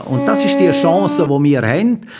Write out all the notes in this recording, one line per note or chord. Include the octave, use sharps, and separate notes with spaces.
C#4
D4